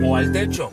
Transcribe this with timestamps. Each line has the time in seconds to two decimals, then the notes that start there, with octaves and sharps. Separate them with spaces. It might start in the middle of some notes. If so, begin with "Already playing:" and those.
Already playing: F1 F2 C3 G#6
0.18 G6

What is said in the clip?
o al techo.